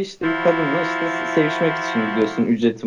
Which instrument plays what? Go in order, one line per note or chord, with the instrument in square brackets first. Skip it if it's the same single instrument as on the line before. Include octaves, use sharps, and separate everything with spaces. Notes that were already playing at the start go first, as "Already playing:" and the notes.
[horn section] F3 E4 F#4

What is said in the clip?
işte bir kadınla işte sevişmek için gidiyorsun ücreti